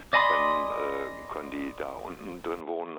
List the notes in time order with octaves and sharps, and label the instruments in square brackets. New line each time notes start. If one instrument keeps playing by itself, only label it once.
[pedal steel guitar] D5 D#5 G#5 B5 C6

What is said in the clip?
dann äh, können die da unten drin wohnen.